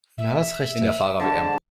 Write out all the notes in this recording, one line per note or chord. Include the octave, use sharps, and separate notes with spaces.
E5
G#2 D3 A5